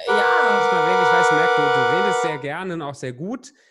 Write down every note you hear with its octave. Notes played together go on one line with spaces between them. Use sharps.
A#4 B4 F#5 D6